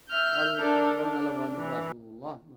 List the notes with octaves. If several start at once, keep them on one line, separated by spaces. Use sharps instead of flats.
E5 F6 G6
D4 A4 A#4
D4
E3